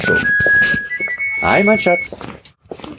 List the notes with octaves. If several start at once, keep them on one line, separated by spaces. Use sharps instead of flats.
F#6
G#6
B6
C#7
B6
C#7